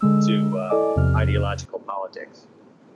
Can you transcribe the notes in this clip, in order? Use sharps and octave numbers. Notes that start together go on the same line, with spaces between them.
D3 G#3 E6
E4 A4 D5 D#5 G#5 D6
E2 C3 F3 F6